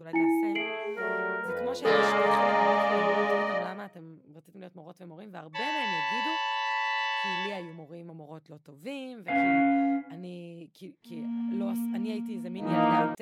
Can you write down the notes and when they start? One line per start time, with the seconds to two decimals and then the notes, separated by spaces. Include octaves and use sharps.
0.13 E4 G#5 C#7
0.55 A3 G#4 C7 D7 F#7
0.97 F#3 G3 A3 A#4
1.45 F2 B4
1.85 A#2 C#3 G#3 A#3 A4 D5 D#5
5.54 C#5 A5 B5
9.28 C#4 B4 F5
11.07 A#3
12.59 E3 F3 A#3 D#4